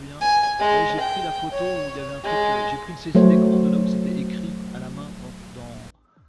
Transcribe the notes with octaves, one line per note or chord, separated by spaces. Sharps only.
G#5
G#3
G5
C#5
G#3
F#3 A3 C5 C#5